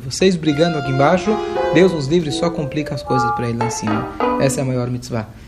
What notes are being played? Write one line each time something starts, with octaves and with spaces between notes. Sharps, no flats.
F5
F4
G#3 E4 F4 G4 G#4
F#4 B4 C5 G#5
E4 A4 B4 F#5
C5
D5
A4 G#5 D6 F6
A4
G3 D#4
B3 D4 B4